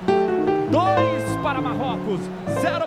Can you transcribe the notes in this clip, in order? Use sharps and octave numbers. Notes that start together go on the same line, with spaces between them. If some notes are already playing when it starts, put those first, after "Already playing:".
Already playing: F#3
A3 G4
F#4
D#3
G4
A2
D5
A2 C5
A1
D3
F#3
F#3
A1 D5
C5
D5